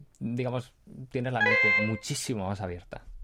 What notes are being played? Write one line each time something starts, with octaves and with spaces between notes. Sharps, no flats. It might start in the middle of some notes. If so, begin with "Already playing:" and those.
G#5
B4
C5